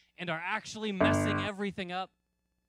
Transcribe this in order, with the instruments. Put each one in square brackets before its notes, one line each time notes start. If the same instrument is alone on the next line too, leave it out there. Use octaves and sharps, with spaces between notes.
[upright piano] G1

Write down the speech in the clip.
and are actually messing everything up,